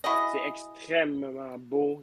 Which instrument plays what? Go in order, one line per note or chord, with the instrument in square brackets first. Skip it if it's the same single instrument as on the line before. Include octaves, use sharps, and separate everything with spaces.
[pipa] E4 F#4 G#4 D#5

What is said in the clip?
c'est extrêmement beau.